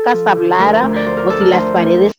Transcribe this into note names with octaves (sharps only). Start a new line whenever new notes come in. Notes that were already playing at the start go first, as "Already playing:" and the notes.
Already playing: A4
F3
D3
D2 A#4 C5
D2
D5
F3 C5
A#4
D3 A4
A#4
D2 C5
D2